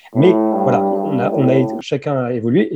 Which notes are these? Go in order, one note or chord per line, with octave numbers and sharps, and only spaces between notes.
A2
G2
G2
A2